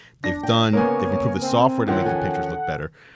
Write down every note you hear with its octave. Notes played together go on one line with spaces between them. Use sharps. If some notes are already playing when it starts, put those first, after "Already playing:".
D4 A#6
G5
C#3 A#3 B3 A#4 C#5 G#5
C4
D#3 F3 C4 C#4 E4 F#5
A4 G#5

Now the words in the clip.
They've done, they've improved the software to make the pictures look better,